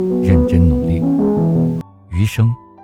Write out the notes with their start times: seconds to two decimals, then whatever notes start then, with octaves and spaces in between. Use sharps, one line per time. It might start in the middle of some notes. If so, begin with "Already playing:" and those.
Already playing: F#3
0.10 B3
0.29 B3
0.47 B3
0.64 B3
0.82 E3
1.01 C#4
1.18 G#3
1.37 E3
1.55 B2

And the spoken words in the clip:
认真努力。余生，